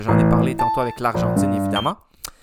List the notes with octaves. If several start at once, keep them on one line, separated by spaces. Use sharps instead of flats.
A1
A5
A#1
G2
G7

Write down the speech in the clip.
J'en ai parlé tantôt avec l'Argentine, évidemment.